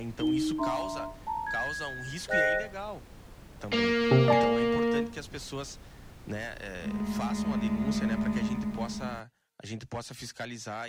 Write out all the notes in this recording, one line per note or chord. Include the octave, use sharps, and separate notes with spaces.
D#4 G7
D4 E5 A#5 C6
A5 A#5
G#6
G#4 C5 D#5 G5 F#6 A#6
A#3
C3 C4
D5 G#5 C7
D2 G#3